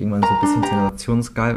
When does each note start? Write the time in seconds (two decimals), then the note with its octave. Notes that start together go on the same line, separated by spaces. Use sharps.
0.22 A#4 A#5
0.43 D4
0.62 G4 A#5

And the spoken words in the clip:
irgendwann so ein bisschen sensationsgeil